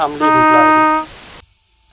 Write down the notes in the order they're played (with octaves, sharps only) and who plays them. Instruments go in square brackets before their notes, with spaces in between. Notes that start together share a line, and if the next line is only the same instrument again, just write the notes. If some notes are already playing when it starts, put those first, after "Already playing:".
[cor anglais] D#4